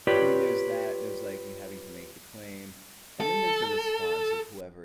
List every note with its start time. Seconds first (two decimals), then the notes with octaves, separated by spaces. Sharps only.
0.07 F4 G4 B4 C#5 D5
3.20 A4